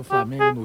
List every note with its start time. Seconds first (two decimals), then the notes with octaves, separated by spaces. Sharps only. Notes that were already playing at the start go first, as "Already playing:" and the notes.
0.11 G4
0.40 G#4